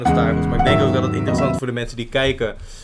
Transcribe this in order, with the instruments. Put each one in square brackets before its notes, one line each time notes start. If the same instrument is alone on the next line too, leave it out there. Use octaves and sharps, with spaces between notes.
[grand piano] E2 C#3 G#3 F#5
F#5
G#2 D#3 F#3 E5
D#2 C#3 F#3 B3 D#5
E5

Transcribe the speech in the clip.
obstakels. Maar ik denk ook dat het interessant voor de mensen die kijken.